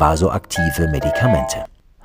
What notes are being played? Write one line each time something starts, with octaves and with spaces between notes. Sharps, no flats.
E4 C5
D5 G5
D5
E4 A4 C5 E5
D5 G5
E5 A5
G5 C6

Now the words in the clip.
vasoaktive Medikamente.